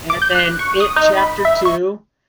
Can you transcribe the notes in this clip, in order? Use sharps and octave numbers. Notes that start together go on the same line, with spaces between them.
D6
G6
F#6
C#6
D#6
D#4
B5
E5
C#6